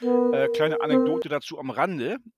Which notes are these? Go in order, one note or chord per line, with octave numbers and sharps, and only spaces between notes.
B3 A#4
C4 A#4